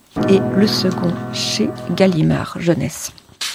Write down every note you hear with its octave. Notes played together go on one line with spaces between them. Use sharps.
A1 G#2 B2